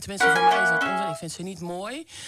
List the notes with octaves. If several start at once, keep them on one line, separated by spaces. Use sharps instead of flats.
A#3 C#4 E4 F#5
G#5
A#3 C#4 E4 F#5
C#4 G#4 E5